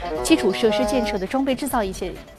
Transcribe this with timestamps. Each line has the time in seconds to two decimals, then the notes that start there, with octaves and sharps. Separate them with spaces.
0.01 F3
0.10 D#3
0.18 B2
0.26 C#3
0.35 B2
0.51 B2
0.69 G#3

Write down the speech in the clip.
基础设施建设的装备制造一些。